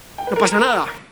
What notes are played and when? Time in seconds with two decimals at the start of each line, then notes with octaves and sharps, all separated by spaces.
0.18 G5
0.27 B4
0.36 A#4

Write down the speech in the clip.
no pasa nada,